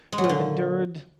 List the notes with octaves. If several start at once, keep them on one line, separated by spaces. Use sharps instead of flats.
G#3
F#3
A#2
D3